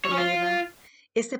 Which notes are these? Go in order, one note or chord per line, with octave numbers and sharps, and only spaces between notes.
C#5
C#4
F4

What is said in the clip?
prueba, ese